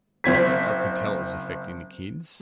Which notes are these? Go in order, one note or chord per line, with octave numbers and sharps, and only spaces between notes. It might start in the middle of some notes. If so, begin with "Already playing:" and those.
F#1 C4 G#6 B6